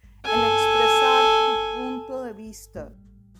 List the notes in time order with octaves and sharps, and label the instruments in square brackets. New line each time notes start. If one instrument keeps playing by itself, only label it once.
[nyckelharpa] A4 G#5